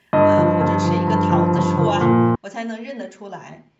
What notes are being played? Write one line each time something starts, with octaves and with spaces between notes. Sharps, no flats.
G2 D#5
F3
G2
F3
G2
F3
G2
F3
A#2